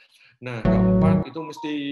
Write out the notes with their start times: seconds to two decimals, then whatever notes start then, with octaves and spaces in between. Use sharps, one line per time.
0.65 A1 E3 F#3 A3
1.01 D2 G#2 D#3